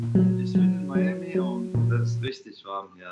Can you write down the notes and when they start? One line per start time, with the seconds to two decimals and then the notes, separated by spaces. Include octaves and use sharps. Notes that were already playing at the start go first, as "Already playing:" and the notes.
Already playing: A#2
0.15 F#3
0.55 F#3
0.95 F#3
1.35 F#3
1.75 A#2